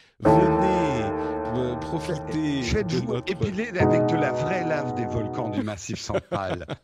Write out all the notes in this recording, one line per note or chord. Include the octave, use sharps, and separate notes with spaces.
D#2 D#3 A3 E4
B2 G#3 D#4